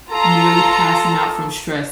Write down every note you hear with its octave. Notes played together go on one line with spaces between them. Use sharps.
F4 A4 A#5